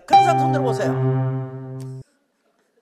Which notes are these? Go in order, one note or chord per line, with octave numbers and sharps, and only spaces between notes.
C3 G5